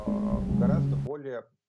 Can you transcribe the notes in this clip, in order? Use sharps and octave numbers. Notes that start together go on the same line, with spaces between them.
G#3
E1 B1 G3
D#2 C3 F#3 G#3
C#3